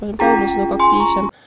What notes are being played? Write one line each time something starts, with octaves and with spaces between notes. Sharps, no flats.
C#4 F4 G#4 G5 A#5
G#5 C6
A#5 C#6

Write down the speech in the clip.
ma olin Pauluses nagu aktiivsem,